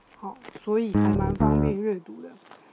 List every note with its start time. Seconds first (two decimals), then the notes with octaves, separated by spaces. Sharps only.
0.95 G#2
1.14 D1
1.40 D2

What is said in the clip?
好，所以还蛮方便阅读的。